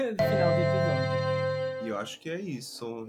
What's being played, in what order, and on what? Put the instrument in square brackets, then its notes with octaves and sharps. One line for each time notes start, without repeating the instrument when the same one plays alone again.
[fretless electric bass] G#2 D3 F#3 [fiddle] C4 C5 [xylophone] E5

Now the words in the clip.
final do episódio. E eu acho que é isso.